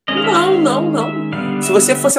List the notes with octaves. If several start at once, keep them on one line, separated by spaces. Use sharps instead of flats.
D#3 G#3 C#4 D#5
F5
E5
F5
E5
D3 G3 B3 F5
E5
E5